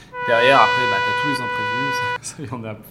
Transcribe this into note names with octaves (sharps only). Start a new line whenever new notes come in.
B4
B4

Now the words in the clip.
Derrière, après, bah, tu as tous les imprévus. Ça, y en a,